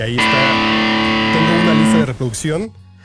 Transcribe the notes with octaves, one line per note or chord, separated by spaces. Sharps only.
A2 D4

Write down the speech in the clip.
ahí está, tengo una lista de reproducción